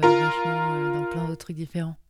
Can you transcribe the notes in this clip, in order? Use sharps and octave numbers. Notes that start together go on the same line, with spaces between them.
F4 A#4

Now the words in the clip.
vachement dans plein d'autres trucs différents.